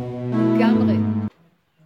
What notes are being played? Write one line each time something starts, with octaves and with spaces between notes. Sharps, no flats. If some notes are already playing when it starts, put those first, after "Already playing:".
Already playing: B2
A3 E4
G#2